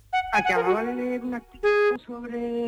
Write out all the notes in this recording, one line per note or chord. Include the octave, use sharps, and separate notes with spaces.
F#5
G#5
F#5
A#4
F#4
G#4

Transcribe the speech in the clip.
Acababa de leer un artículo sobre